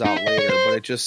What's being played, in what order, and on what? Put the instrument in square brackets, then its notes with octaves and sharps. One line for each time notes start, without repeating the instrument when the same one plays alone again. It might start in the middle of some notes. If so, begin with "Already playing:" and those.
[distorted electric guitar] D#4
E5
D#5
C#5
C5